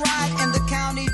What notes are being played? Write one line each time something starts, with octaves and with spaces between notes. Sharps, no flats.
E3 D6
C#6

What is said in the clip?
riot in the county